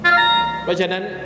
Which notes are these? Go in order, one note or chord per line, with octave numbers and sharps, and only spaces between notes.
F4
F5
A#5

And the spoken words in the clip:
เพราะฉะนั้น